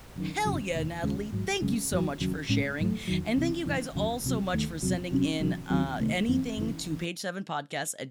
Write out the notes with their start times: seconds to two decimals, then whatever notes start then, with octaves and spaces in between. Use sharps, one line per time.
0.16 F#1 F#2 D#3
0.45 G#1 F#2 C#3 F#3
0.74 E1 D#2 D#3
1.03 D#2 C#3 G#3
1.32 G#1 G#2 F#3
1.62 F#1 F#2 C#3 G#3
1.91 F#1 E2 C#3 F#3
2.20 D#2 C#3 F#3
2.49 A1 A2 G#3 C#4
2.78 A1 G#2 F#3 A3
3.07 E2 D#3 F#3
3.37 C2 C3 E3
3.66 F#2 C#3 E3
3.94 E1 D#2 C#3 F#3
4.24 C2 C3 F#3
4.53 D#2 D#3 A3
4.82 E1 E2 C3 F#3
5.11 C2 C3 F#3 C#4
5.40 E1 E2 C#3 F#3
5.70 D#2 D#3 F#3 C4
5.99 C2 C3 D#3 A3
6.28 F#2 E3 C4
6.57 F#1 F#2 C#3 E3
6.87 E3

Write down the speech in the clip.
Hell yeah, Natalie. Thank you so much for sharing. And thank you guys all so much for sending in uh, anything to page7podcast at